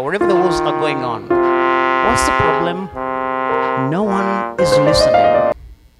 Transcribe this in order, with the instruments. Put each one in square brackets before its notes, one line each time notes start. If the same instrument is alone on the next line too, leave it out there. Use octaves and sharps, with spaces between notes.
[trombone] D#3 [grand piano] F4
[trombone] C3 [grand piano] F4
[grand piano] G#4
[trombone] C3
[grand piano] A#4
[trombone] A#2
[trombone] G#2 [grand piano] C5
[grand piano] C5
D5
D#5
[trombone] A#2 [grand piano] F5
[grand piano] D#5
D5